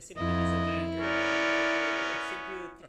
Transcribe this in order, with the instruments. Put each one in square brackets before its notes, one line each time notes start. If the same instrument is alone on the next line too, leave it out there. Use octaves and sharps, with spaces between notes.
[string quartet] F2 [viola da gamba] E4 [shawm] D#5
[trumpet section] B3 C#4 [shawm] A#4 [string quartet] D5